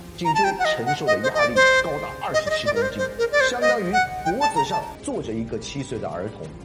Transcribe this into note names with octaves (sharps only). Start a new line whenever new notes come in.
A#5
A5
G5
F#5
D#5
F#5
D#5
C5
D#5
D5
C5
D#5
D5
D#5
D5
A#4
C5
C5
A#4
D5
C5
D#5
F#5
G5
A5
A#5
A5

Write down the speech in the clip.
颈椎承受的压力高达二十七公斤，相当于脖子上坐着一个七岁的儿童。